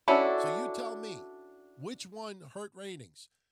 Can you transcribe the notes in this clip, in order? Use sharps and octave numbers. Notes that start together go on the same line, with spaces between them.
C#4 D4 E4 F#4 A4